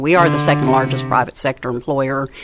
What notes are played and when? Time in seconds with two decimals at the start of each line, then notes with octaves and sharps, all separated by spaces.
0.18 D3
0.63 C3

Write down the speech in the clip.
We are the second largest private sector employer,